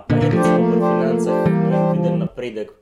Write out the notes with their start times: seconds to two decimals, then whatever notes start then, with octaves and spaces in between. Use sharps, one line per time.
0.10 A#2 D3 A#3
0.21 A#2 D3
0.32 F3 A3 D4 G4 C5
0.45 F3 A3
0.56 A#3
0.78 D4 G4 C5
1.01 A#3
1.24 D4 G4 C5
1.46 E3 G3 A#3
1.69 D4 G4 C5
1.92 F3